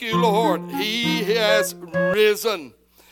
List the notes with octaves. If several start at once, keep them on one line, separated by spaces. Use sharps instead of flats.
F3 F4
D#4
C#4
F3 D#4
C#5
F3 C#5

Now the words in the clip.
you, Lord. He has risen.